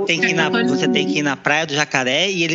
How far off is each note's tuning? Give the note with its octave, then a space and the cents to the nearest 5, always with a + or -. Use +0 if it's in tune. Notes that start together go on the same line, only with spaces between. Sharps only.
F#3 +5